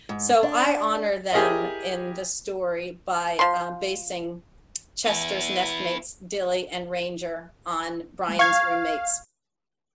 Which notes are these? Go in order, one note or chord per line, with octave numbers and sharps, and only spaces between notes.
G#2
D4
E4 G4 G#4 A#4 C#5 D#5
F3 C6
B3 E4
F5 C#6 G#6